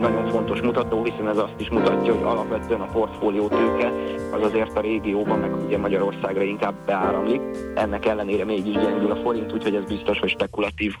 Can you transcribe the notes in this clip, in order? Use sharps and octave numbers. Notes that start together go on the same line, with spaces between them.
A2 E3 A#3 F4 C5
D3 G3 C4 F4 A#4
A#3 D4 G4 C5
E3 G3 C4
A3 C4 G4 D5
A#3 D4 A4